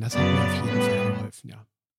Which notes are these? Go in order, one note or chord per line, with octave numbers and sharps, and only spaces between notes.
F#2 C#3 F#3 B3 D5
A2 G3 B3 B4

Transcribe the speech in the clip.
Das hat mir auf jeden Fall geholfen, ja.